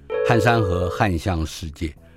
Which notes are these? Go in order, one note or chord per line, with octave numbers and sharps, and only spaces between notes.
A4 B4 C#5